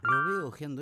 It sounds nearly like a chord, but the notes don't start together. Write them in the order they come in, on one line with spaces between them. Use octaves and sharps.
F6 D6 G6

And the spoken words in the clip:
Lo veo ojeando